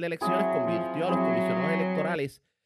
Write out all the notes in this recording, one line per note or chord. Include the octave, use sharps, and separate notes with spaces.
F#3 C4 E4 G#4
F3
F#3 C4 E4 G#4